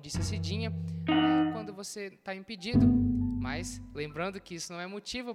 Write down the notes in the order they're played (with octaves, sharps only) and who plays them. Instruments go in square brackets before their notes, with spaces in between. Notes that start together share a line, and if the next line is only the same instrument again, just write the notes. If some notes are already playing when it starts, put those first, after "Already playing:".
[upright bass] F#2 E3
[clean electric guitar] D#4 F#5
[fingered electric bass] F#1 G2 A3 B3